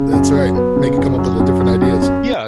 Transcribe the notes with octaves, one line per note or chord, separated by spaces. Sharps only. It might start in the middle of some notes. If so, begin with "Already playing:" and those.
Already playing: C#3
F#2
F#3
B3
C#3
F#2
F#3
F#2
F#3
F#2
C#4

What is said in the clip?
That's right. Make it come up with the different ideas. Yeah.